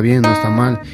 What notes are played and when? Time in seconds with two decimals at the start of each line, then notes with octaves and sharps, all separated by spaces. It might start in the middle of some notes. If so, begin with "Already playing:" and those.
0.24 D#4